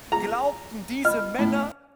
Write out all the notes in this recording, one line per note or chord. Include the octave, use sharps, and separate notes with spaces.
G#4 A#5
D#5 B5 F6
A2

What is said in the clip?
glaubten diese Männer